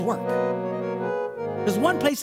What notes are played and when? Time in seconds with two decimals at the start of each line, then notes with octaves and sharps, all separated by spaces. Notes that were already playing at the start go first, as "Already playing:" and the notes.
Already playing: B2 F#3 A#3
0.25 B4 D#5
0.63 C#5
0.71 D#5
0.79 A#4 C#5
0.99 G#4 B4
1.36 G#2 D#3 A#3 A#4
1.46 G#4
1.54 F#4 A#4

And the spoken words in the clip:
work. There's one place